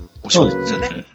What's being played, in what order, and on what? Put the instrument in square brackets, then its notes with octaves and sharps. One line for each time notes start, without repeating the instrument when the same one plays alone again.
[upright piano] C#3 F#3 A#3 [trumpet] B4